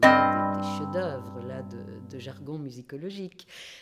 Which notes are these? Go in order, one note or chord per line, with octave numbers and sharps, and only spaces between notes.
G2 G3 C4 D#5